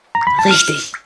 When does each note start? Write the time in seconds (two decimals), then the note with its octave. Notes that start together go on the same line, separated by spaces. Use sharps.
0.15 A#5
0.27 B5
0.39 A5
0.51 F6